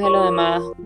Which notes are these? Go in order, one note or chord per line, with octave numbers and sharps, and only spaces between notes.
F4 A#4 C#5 C#6
C6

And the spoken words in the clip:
de los demás,